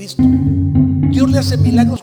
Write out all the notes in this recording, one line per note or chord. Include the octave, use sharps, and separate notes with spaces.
F#2 D3 C4
C#4
F#2 D3
F#2 D3 C4
F#2 D3 C#4
C4
G2 D3
G2 D3
B3
A#3